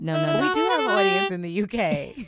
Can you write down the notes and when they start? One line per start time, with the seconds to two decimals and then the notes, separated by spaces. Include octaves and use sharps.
0.13 E4
0.27 E4
0.41 F#4
0.55 A4
0.69 B4
0.78 A4
0.88 F#4
0.96 G4